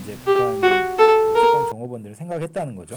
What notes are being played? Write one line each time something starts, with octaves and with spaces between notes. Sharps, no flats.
G4
F#4
A4
A#4